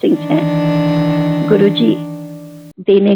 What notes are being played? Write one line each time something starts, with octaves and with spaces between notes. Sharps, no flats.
D#3 E3 D4